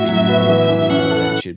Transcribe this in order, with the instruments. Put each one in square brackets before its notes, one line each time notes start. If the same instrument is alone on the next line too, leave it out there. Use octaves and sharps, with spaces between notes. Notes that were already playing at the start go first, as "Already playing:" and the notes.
Already playing: [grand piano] A2 F#4 [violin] E5
[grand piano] F#3
B3
[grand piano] E3 [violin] E5
[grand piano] E3
[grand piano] C#4 [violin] F#5
[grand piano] A4